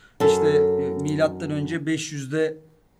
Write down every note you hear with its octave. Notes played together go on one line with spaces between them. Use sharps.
F#2 A4